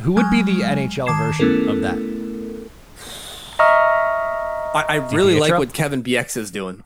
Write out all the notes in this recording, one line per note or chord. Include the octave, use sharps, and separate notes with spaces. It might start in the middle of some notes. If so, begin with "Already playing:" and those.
F#3 G#3 G#5 F6
D#3 A5 D6 G#6 C7 E7
A3 B3 C#4 E4 A4 A#4
D#5 E5 A#5 C#6 D#6 F6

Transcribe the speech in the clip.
Who would be the NHL version of that? I, I really like what Kevin Bieksa is doing.